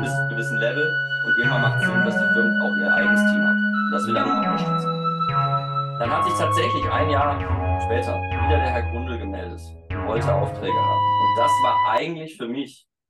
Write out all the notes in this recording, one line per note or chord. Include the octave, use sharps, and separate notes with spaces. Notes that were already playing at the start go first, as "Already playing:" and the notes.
Already playing: C#3 F#6
F#6
C#3
B2
F#3
G#3
F#3
G#3 F#6
G#3
E6
C#4
B3
G#3
F#3
E3
C#3
G#2 C#6
F#2
G#2
F#2
F#2
F#2
E2
F#2 G#5
F#2
E2
F#2
C#3
G#2
B5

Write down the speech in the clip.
bis zu einem gewissen Level. Und irgendwann macht es Sinn, dass die Firmen auch ihr eigenes Team haben. Dass wir mhm. da nur noch unterstützen. Dann hat sich tatsächlich ein Jahr später wieder der Herr Grundel gemeldet und wollte Aufträge haben. Und das war eigentlich für mich